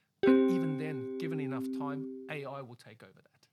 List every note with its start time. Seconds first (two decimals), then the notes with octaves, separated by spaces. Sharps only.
0.23 C4 G4